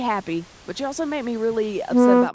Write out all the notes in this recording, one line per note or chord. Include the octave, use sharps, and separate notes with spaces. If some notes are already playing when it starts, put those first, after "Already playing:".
B3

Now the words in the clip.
happy, but you also make me really upset about